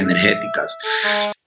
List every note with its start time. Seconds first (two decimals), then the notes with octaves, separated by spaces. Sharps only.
0.04 E5
0.84 A4
1.04 G#3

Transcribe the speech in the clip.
energéticas.